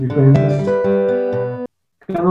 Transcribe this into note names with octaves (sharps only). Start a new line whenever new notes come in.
D3
G3 E5
D5
G3
B4
G3
B3
B2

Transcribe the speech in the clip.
diferentes, cada